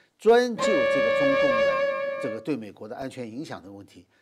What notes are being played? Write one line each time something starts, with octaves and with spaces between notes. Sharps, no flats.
C#5 D5